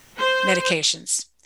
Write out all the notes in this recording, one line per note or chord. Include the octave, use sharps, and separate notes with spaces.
C5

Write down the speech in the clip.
medications